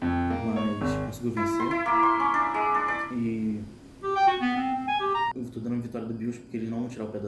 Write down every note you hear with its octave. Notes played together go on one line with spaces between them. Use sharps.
F2
A#3
C#5
G#1
E4
C6
E4
A#3
C6
C#4
D4
G#3
D4
D5
G4
G5
F#4
B3
C4
C4
G#5
G4
A#5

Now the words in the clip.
mas conseguiu vencer. E eu estou dando a vitória do Bills porque eles não vão tirar o pé do